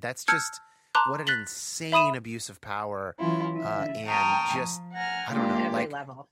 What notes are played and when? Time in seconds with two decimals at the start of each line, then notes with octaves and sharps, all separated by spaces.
0.28 A5 E6 F6 G6 G#6 C#7
0.95 A5 A#5 C6 D6 F#6
1.27 F#6 A6 B6 F#7 G7
1.92 E5 B5 D#6 D#7 E7
3.19 E3 F#3 C#4 E4 F4
3.55 E5
4.06 G5 A5 A#5 C#6 D#6 F6
4.58 F3
4.93 F#5 G#5 A#5 F6
5.31 G#3 A#3 D4 F4 G4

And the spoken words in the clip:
That's just what an insane abuse of power uh, mm-hmm. uh, and just I don't On know, like level.